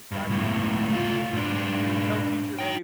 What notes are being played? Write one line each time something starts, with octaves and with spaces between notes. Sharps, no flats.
G2
C#2 A2
A3 F4
G#2 D4
D#4 G5